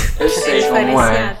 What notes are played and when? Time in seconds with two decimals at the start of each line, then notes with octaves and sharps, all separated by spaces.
0.21 A4 B4
0.42 D5
0.52 A4
0.62 F#5
0.83 G5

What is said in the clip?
Eu sei é como é.